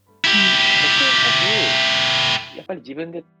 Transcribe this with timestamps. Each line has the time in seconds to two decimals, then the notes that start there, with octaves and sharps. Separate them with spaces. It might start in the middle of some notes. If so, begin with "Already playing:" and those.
0.25 E4 G4